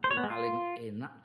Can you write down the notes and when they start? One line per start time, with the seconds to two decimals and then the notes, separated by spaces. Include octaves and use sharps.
0.04 C5
0.11 C#5
0.17 B3
0.24 G#3
0.30 F4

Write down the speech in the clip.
paling enak